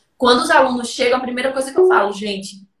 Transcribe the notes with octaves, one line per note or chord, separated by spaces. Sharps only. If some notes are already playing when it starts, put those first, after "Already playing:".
F#4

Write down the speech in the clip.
quando os alunos chegam, a primeira coisa que eu falo, gente,